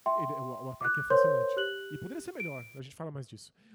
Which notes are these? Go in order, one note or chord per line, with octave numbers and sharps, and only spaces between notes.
E5 G5 C6
D6 F#6
A#4 C5 C#5 C6 G6
G4 F#6 F#7
D7